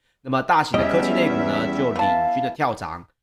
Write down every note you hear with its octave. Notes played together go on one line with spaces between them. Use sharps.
E2 G3 B3 C#4 D#5 E5
E3 F5 A5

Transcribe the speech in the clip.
那么大型的科技类股呢，就领军的跳涨。